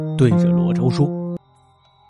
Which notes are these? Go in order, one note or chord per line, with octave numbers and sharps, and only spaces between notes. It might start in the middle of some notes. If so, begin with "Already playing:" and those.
Already playing: D#3
F3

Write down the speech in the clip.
对着罗周说